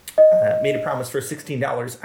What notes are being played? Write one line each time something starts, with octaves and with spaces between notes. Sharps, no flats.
D#5